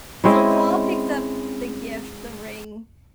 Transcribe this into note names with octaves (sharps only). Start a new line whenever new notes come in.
G#3 C4 C#4 E4